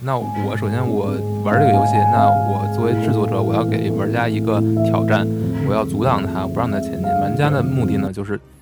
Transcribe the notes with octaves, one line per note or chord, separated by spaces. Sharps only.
G#2 G#5
G#2
G#3
G#2
G#2
G#3
G#2 F5
F5
G#2 G#5
G#3 G#5
G#2 F5
G#3
G#3
A2
A3
A2
E3
A3
A3
A3
A2
A2
E3 E5
A3
A3
F2
G#3
F2
F2
F2
F2
G#3 E5
F2
F5
D3
G#3
F2
F2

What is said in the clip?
那我首先我玩这个游戏，那我作为制作者，我要给玩家一个挑战，嗯我要阻挡他，不让他前进。玩家的目的呢，就是